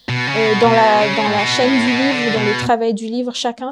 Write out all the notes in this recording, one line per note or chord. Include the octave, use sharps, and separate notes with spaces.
B2
C#3
B2
B2
C#3
A2
B2
A2
B2
D3
B2